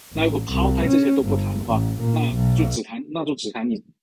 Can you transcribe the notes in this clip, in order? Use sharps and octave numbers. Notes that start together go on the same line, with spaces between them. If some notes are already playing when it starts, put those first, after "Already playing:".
A1
C2
C#4
G1
A1
A#2
B1